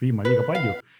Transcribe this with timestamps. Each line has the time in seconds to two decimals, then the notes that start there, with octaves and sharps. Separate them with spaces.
0.25 B4
0.55 F5